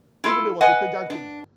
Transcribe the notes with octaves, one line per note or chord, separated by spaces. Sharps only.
E4 F4 A4
B4 D#5 F#5 G#5
D4